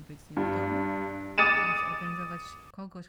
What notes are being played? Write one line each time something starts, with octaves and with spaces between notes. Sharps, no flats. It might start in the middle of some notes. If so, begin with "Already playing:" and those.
G2
D6 D#6 A6 C#7 D#7 E7